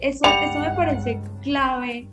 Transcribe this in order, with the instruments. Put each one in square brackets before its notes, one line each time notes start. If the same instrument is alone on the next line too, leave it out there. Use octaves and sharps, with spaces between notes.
[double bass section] C#2 G2 [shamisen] G3 [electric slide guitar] F#5 [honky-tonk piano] F7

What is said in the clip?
eso, eso me parece clave